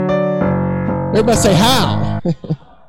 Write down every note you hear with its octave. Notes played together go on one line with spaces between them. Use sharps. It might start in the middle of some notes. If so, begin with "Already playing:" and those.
Already playing: D3 F#3
D5
F#1
F#1
G#1
G#2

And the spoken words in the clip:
Everybody say how.